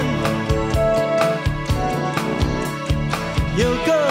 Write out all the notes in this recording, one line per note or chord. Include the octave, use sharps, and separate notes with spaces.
A2
G2 A3 C5 E5
A#1 F2 A#2 B3 F#4 F#5
B1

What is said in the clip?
又搁